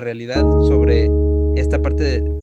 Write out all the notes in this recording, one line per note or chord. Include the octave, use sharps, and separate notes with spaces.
D2 D#4 G#4